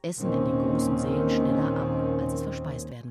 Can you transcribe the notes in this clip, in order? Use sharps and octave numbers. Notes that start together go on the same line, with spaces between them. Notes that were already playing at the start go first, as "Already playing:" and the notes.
D#2 A#2 D#3 A#3 C4 C#4